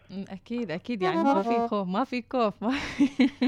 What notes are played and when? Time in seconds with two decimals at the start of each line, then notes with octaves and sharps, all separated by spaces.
1.02 F#4
1.13 E4
1.23 C#4
1.34 G3
1.44 A#3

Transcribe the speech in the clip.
أكيد أكيد يعني ما في خوف ما في خوف ما في